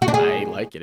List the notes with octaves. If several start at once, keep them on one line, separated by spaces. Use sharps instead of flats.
F#4
D4
G#4